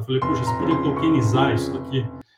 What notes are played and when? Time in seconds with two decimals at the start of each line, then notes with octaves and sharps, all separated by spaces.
0.22 F1 C6
0.47 A#5
0.59 F2 C#3 F3
0.71 C6
0.96 F1 C#6
1.34 F2 C#3 F3
1.72 F1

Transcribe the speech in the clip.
Eu falei, poxa, você podia tokenizar isso daqui?